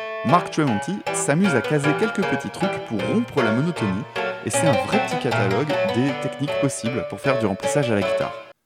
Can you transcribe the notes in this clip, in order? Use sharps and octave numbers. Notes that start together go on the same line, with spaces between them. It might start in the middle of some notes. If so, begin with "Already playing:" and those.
Already playing: A3
E3 G3
C#3
E3 G3
C#3 A#3
B3
E3 G3 A#3
A#3
C#3 A#3
E3 G3
A#2 C4
F#3 A3 A#3
A#2 A3
F#3 A3 A#3
A#2 C#4
C#4
C4
F#3 A3 C4
B3
A#2 A3
A#3
F#3 A3 A#3
B3
D3
F#3 A3
D3
F#3 A3
D3 C#4
D4
F#3 A3 E4
F4